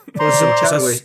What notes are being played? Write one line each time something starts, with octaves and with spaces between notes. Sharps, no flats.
C5 D5 A#5 C6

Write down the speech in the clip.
Por eso, o sea,